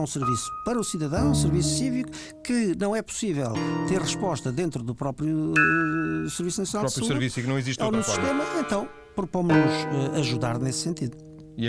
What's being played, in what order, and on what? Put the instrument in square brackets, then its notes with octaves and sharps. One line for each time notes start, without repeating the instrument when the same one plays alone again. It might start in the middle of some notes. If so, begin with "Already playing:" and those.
[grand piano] D#6
D2
D#4
[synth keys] B1 E3 D4 F4 A#4 A#5
[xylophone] E6 F#6 G#6 A6 D#7 E7
[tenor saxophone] G3
[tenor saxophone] D3 [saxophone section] F4 G#4
[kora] D#3 D#4 B4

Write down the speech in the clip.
um serviço para o cidadão, um serviço cívico, que não é possível ter resposta dentro do próprio uh, Serviço Nacional de Saúde. serviço e que não existe ou no forma. sistema, então propomos-nos uh, ajudar nesse sentido. E